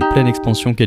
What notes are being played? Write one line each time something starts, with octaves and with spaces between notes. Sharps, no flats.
D#4 G4